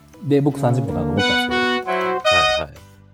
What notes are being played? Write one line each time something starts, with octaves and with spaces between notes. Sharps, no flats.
C#3
D3 A#3
B3 B4 F#5
F#4
F#3 E4 F#4 C5
D#5 F#5 D#6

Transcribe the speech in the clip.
で、僕30分かなと思ったんですけど、はいはい。